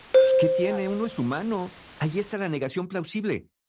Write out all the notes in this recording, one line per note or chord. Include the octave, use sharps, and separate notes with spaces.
C5